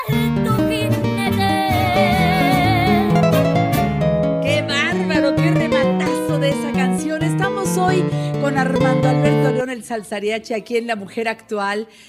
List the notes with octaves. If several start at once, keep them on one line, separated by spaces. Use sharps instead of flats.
A#3
G3
D#4
A#2
A#3
G3
D#4
A#2
G#3 D5
E3
C#4
A2
G#3
E3
F5
E5
C#4 D#5
E5
A2 F5
G#3 F5
E3 D#5
C#4
A2
A#3
F#3
D#4
D#3 C#5
A#3 D5
C5
F#3
D#4 B4
D#3
A#3
F#3
D#4
D#3
A3 B4
F3
D3
D3
A3
F3
B4
D3 C5
D3
A3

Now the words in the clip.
faltó jinete. ¡Qué bárbaro! ¡Qué rematazo de esa canción! Estamos hoy con Armando Alberto León, el salsariache, aquí en La Mujer Actual,